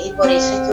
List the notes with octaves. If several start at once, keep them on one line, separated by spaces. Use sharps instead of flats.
C4